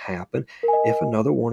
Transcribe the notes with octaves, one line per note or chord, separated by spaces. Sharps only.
A#4 D#5 G#5